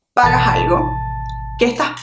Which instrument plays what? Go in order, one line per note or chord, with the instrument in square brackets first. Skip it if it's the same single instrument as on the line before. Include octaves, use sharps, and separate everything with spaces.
[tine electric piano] G#1 A6 [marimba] B2 E3 [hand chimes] A5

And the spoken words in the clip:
pagas algo, ¿qué estás